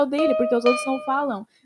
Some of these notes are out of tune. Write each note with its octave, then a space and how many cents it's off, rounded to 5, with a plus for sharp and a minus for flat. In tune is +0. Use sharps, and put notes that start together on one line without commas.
D#5 +15
D#5 -45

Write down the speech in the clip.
o dele, porque os outros não falam.